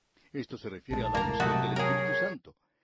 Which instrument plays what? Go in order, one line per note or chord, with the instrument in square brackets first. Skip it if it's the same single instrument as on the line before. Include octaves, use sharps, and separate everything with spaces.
[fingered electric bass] A#1 C#3 G#3 [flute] A5
[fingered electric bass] F1 C#2 A2 [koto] A#3 A#5
[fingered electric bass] C3 F#3 G3 [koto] A3 D#4 F#4
[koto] G#4 A#4 [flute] C#5